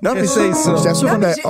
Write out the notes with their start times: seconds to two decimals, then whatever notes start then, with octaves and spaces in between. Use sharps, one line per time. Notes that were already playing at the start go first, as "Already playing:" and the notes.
0.15 C4
0.27 C#4
0.40 E4
0.53 D#4
0.64 E2 C#3 E3 G#3 C#4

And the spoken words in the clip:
Non, mais Essaye ça. Je Non, mais a...